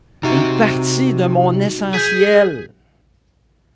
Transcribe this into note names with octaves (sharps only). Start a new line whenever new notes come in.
C3 D#4 F#4 E5
G#4 G6 G#6 B6